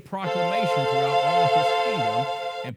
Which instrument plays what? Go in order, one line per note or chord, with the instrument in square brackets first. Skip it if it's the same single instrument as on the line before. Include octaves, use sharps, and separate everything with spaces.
[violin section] A4 C5 [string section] F5